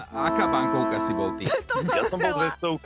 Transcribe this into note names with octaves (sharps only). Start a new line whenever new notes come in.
A3 C4 E4